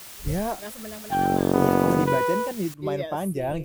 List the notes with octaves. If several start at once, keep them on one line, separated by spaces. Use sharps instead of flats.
F#1 G5
B3
B4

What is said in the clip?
ya nggak sebenang-benang amat. iya kalau dibacain kan lumayan Iya panjang sih.